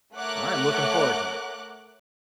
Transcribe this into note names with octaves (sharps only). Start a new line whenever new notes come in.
A3 A#4 C#5 F#5 D6 F#6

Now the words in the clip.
All right, looking forward to it.